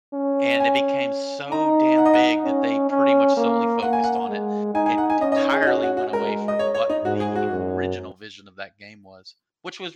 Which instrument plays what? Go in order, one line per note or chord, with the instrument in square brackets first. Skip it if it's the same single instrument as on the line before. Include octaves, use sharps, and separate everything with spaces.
[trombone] C#4
[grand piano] G#5
[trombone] D#4 [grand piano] A#5
[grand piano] F#5
D#5
F#5
[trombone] C#4
C#4
A#3
[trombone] A#3 [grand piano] F#5
[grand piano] G#5
F#5
[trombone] G#3
[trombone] D#4 [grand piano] G#5
[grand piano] G#5
F#5
G#5
[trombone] C#4 [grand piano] D#5
[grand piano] D#5
C#5
G#4
D#4
F#4
F#4
F#4
[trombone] G#3 [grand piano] A#4
[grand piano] D#5
C#5
C#5
D#4
[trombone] G#2 [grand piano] F#4
[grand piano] G#4
F#4
[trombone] F#2